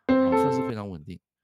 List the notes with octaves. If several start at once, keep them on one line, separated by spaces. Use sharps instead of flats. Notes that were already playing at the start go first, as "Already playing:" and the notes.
C4
A4